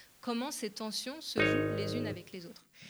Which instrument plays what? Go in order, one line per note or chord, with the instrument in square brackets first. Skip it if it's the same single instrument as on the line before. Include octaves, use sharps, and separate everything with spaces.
[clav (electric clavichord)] G#1 D#4 C#5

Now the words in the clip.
comment ces tensions se jouent les unes avec les autres.